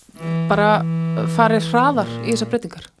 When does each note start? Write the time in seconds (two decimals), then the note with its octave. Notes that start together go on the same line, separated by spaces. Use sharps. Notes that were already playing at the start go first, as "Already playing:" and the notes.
0.17 E3
0.73 E3
1.95 A#2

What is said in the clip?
bara farið hraðar í þessar breytingar?